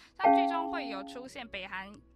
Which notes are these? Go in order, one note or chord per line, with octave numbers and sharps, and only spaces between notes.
C#4 G#4 F5 G5 A5